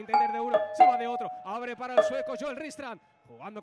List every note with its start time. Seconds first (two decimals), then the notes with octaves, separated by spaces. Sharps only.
0.14 G#5
0.54 D#5
0.80 F#5
1.97 D#5